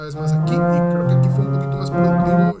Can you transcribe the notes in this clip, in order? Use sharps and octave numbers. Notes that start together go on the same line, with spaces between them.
D#3
F3
C3
C#3
F3
F3